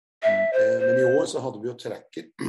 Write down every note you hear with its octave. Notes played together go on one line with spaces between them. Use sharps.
E5
C5
C5